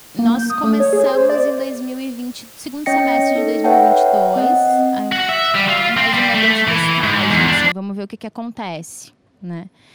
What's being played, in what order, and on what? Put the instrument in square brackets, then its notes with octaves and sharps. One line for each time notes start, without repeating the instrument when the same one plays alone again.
[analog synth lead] A#3
G6
D#6
A3
C#5
G#4
C5
D5
[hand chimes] C#4 C#5 D#5 G5 A#6 C#7
D#4 A4
B4 C#5 E5 F#5 G5 A5
C4 D#5 F#5
[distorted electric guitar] F#4
E5
G3
F4
C4
G3
A3
E3
G#2
E2
D4